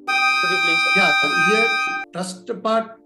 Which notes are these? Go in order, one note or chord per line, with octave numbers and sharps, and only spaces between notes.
G5 D#6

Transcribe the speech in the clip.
could you please yeah here trust part